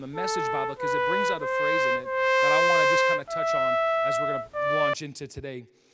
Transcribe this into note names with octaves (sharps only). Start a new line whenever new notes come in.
A4
B4
C5
C5
E5
D5